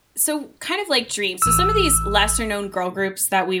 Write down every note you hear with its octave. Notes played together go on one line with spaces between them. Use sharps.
A1 E6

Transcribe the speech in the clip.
so kind of like dreams so some of these lesser known girl groups that we